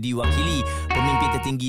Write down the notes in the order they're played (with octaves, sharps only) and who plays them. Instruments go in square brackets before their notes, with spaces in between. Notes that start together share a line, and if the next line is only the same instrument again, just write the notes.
[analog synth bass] D#2 [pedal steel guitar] C#5
[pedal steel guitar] F#4 A#4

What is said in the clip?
diwakili pemimpin tertinggi